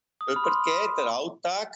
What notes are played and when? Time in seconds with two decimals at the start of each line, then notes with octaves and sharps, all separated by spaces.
0.21 D#6
0.28 F6
0.36 B5
0.44 C6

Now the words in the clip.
übergeben, der Alltag.